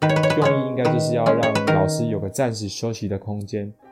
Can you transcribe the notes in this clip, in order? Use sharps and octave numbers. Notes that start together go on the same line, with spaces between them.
D#3 B4
C#5
B4
C#5
B4
G#3 C#4 C#5
D#3 B4
G#3 C#4
C#5
B4
D#3 A#4